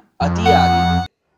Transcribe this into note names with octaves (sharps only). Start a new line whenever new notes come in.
F2
F#5